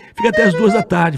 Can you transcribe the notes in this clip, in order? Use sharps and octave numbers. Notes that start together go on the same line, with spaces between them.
A#5
D#5
B4
F5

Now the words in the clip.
fica até as duas da tarde.